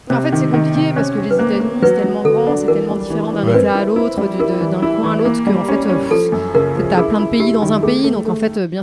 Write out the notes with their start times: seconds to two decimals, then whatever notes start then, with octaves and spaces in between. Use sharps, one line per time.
0.10 C3 C5
0.32 D#3
0.54 D#3
0.75 C3
0.96 C#4 C5
1.18 C#4
1.31 B4
1.39 A#3 C5
1.60 A#3
1.82 F#3 B4
2.04 F#3
2.25 D3 A4
2.47 D4
2.68 E3 A#4
2.89 G3
3.10 E3
3.33 E3
3.47 A#4
3.54 C4 B4
3.75 E4
3.96 E4
4.17 G3
4.39 E4 A#4
4.61 E3
4.82 E4
5.04 E3
5.25 A#3
5.47 G3
5.68 C#4
5.89 C#4
6.11 F3 A4
6.32 F#2
6.55 C#3 A#4
6.75 F3
6.97 E4 G#4
7.19 E4
7.39 E4 G4
7.62 D#3
7.83 A3 G#4
8.04 A3
8.26 A3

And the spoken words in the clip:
En fait, c'est compliqué parce que les États-Unis, c'est tellement grand, c'est tellement différent d'un Ouais. État à l'autre, d'un coin à l'autre, que en fait, euh, pff, En fait, tu as plein de pays dans un pays, donc en fait, euh, bien